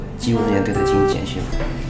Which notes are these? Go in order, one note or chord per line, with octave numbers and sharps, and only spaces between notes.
A#3
G4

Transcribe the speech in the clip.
机务人员对它进行检修。